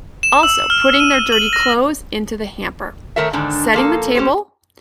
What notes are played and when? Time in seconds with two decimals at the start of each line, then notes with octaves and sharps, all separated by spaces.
0.23 E7
0.43 E6
0.70 F6
1.00 D#7
1.32 F#7
1.53 A#6
3.16 D#3 A3 A#4 C#5 E5
3.33 G#2 D3 D#3 D4
3.74 F3 A#3 A4
4.15 C#4 G4 C5